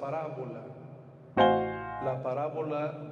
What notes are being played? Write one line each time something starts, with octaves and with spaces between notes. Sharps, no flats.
A1 F#4 C5 F5 G#5 G7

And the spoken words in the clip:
parábola, la parábola